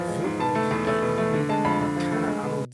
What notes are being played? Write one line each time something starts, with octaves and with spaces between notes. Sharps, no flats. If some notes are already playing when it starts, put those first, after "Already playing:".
Already playing: E2 F3
G#3
G#2
B2 A5
A3
E2
A3
B2
A3
D3
G#3 A5
F2 B5
D3
F3
A3
G#3
B2